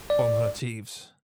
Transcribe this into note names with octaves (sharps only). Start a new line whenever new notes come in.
D5